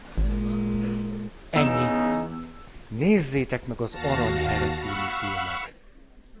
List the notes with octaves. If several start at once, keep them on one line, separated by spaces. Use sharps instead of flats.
G#1 A#2 G#3
E2 C#3 D#4 G#4 E6 E7
D#2 F#4 F5 A5 A#6
F5 F#5 B5 C#6 E6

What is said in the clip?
Ennyi. Nézzétek meg az Aranyhere című filmet.